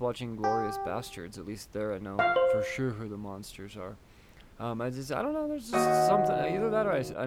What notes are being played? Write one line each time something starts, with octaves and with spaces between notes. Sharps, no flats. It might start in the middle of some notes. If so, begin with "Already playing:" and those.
G4
F5
C5
D#2 F#4 D#5 F#5 D#6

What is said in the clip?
watch Inglourious Basterds. At least there, I know for sure who the monsters are. Um, I just, I don't know. There's just something. Either that or I, I